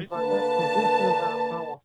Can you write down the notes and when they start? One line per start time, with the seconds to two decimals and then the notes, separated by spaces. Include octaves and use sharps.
0.16 D3 A#3 B4 A5